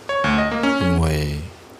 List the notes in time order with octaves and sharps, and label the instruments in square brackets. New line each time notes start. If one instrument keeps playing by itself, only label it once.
[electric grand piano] C#5
D2
D#5
A#3
C#4
C#4